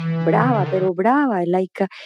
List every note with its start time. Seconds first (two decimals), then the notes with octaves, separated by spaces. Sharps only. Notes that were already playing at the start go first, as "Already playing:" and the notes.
Already playing: E3
0.41 C#3
0.54 D3
0.66 D#3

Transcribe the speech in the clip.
brava, pero brava, laica.